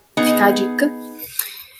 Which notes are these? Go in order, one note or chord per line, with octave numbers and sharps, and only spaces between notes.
B3 D#4 G#4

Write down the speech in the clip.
Fica a dica.